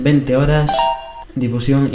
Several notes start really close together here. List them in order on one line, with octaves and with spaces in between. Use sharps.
G5 E5 A#5